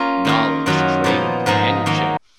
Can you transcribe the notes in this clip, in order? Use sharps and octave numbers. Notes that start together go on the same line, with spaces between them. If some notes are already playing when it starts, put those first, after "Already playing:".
Already playing: A#3 C#4 F4
D#3 A#3 F4 A#4
F#2 D#3 F#3 C#4 F4
A#2 F3 B3 D#4
G#2 F3 A#3 D#4 G#4
D#3 F#3 A#3 D#4